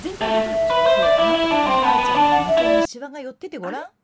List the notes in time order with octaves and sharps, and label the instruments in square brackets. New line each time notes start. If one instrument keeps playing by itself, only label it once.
[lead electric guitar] A3 [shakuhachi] E5
[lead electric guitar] B4
C5
D5
E4
E4
[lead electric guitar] D4 [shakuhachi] E5
[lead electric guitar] C4 [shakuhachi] G5
[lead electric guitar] B3 [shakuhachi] A5
[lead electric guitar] B3
[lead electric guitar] D4 [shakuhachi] A5
[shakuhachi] F#5
E5
[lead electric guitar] E4
[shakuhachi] D5